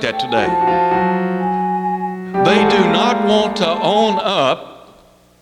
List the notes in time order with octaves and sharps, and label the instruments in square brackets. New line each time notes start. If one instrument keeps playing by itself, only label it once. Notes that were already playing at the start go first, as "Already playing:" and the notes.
Already playing: [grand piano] A3 A4
[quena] G5
G#5
[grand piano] F#4
[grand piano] F3 F4 [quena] A5
[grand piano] F#4
F3 F4
F#3 F#4
[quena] G#5
[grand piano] G3 G4 [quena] G5
[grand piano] G#3 G#4
[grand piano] A3 A4 [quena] F#5
[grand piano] A#3 A#4
[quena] F5
A5
G#5
A5